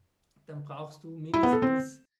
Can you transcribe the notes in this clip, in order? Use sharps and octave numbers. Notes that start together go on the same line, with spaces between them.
E4
B3
A4
C4